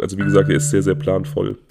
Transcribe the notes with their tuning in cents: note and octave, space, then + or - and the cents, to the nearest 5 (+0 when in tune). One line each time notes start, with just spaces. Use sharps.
D3 +0 E6 +0